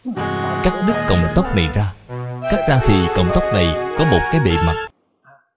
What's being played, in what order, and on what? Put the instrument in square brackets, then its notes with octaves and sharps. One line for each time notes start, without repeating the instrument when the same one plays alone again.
[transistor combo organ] E2 G2 C3 [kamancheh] G#3 [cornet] F#4
[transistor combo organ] D#2 A#2 G#4 [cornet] D#5
[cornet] B3 [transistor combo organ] A4 F5
[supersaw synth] B2
[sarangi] E5 [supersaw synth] G5
[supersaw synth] F#4 G#4 [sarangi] A4
[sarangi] D#5
[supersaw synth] F#4 A#4 [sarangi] G#5
[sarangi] A4 [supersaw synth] A5 F6 G#6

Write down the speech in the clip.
Cắt đứt cọng tóc này ra. Cắt ra thì cọng tóc này có một cái bề mặt.